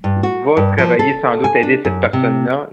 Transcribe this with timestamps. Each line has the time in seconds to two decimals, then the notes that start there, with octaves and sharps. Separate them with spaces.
0.04 G2
0.23 F#4
0.57 G2
0.78 F3
0.99 A4
1.44 G#5
1.63 D4
1.85 F#2
2.13 C3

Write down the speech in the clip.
va travailler sans doute aider cette personne-là